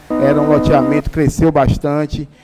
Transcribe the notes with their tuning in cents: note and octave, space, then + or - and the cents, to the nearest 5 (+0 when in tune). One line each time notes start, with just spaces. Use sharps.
B3 +20 D#4 +0